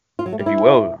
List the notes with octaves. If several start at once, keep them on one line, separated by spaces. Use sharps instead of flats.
F4
F#3
A3
G3
E4